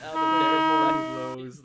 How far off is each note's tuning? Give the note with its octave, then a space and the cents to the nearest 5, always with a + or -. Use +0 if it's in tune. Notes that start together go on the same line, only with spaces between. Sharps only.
D#4 +40